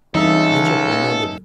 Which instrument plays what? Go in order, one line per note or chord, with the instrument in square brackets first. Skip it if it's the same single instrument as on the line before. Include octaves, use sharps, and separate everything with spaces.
[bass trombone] C#2 [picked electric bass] E3 G3 C4 [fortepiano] D#4 E5 [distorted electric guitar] A4